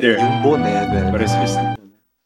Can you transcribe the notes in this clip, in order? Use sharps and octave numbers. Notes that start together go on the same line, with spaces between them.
A#2 A#3 E4 G5
F#2 E3 B3 D4 F#5
E2 B2 G3 B3
A#2 G3 B3 D4 G5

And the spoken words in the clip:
velho, e um boné, velho. Parece besteira, né?